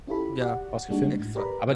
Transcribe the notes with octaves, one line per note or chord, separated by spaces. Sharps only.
C#4 E4 F4 G4 A4 B5
F#4 G4 D5 F#5
G3 G#3 A#3 D4 D#4 F#4
A2
G4 A#4 B4 D5 A#5 B5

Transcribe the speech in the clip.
Ja, Oscar-Filmen. extra. Aber ja.